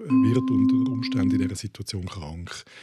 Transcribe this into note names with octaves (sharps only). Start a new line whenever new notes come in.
C4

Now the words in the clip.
Wirt unter Umständen in dieser Situation krank.